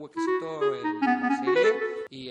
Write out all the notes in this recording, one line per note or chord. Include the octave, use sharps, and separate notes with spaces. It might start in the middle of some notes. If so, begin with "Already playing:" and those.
E4
F#4
G#4
D#4
C#4
B3
B3
C#4
F#4
B4
A4
A4